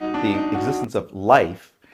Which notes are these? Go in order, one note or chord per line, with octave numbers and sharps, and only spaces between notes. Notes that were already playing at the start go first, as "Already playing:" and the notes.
Already playing: G3 D#4 F#4
D4
D#4
F#4